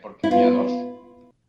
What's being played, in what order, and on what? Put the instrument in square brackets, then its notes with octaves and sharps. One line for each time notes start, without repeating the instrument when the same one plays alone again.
[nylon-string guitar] E4
[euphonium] B3 [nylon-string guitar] F4